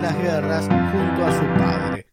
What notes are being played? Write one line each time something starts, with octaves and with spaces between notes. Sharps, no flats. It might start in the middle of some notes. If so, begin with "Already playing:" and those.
Already playing: G2 D3 F4
G2
G2
F2 F4
E3
G1 G4
F2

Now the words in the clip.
las guerras junto a su padre.